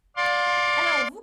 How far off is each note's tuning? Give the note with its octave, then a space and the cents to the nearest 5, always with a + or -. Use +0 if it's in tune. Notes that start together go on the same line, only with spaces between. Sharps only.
D5 +0 F5 +35 C6 +20